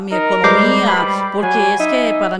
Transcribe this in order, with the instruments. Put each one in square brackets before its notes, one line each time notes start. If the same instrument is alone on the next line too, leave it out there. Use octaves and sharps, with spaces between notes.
[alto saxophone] D#4 [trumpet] A#4
[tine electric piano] G3 G#3 B4 [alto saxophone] C5 [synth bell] D6 G6 C7
[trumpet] G3 [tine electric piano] B5
[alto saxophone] F#3 [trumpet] G#5
[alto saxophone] D#4 [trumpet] E5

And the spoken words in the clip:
mi economía, porque es que para